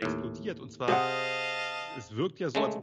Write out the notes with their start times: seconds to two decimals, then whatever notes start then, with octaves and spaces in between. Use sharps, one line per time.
0.02 D#2 A2
0.88 C3 G#4 C5 D#5 F5 F#5 A5
2.55 C#3 G#3 A3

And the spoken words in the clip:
explodiert. Und zwar, es wirkt ja so, als ob